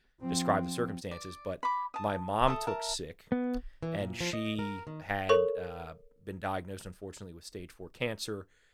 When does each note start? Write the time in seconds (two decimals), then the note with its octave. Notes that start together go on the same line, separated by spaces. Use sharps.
0.21 F3 C4
1.11 D5
1.63 B5 D6
1.94 A5 D#6
2.47 A4 E5 A5 D#6
2.67 A#4 E5 A5
3.32 B3
3.83 E3
4.00 A#2
4.21 F3
4.33 D#5
4.59 A#4
4.87 D#3
5.29 A4 A#4 C#5 C#6 F#7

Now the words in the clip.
describe the circumstances but my mom took sick and she had uh, been diagnosed unfortunately with stage 4 cancer